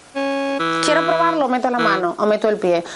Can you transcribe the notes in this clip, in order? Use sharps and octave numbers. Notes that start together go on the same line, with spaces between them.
C#4
E3
E3